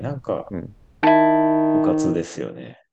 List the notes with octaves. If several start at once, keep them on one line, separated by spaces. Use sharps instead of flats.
D#3 E4 A5